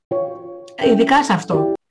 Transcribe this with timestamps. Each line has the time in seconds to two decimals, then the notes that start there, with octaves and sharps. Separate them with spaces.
0.11 F4 C#5 G5
0.81 C#4 E4 A4 E5 G5
1.52 E4 G4 D5